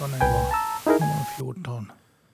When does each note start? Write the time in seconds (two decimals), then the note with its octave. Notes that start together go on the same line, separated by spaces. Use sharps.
0.21 C2 B4 G5 G#5
0.51 A5 A#5 E6
0.87 D#4 E4 G#4 A#4
1.01 G#5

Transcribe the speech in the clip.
var när jag var, jag var nog 14.